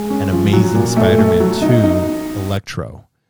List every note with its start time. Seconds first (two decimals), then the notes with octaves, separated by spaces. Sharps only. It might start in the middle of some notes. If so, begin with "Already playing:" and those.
Already playing: G#3
0.10 C#4
0.32 F3
0.53 F#3
0.75 A#2
0.97 A3
1.19 A3
1.40 F#3
1.62 D#4
1.83 D#4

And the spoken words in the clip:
and Amazing Spider Man 2, Electro.